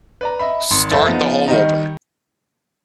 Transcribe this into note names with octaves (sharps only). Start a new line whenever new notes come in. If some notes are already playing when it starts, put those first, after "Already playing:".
B4 D5 A#5
D#5 E5 B5
G#1 C6
F#1 A4 C5 E5 A6
F3 B3 D#4
D#3 G3 D#4